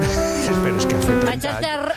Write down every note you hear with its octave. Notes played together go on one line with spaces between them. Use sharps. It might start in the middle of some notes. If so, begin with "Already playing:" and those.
Already playing: G3 D4
E4
F#3
C4
B3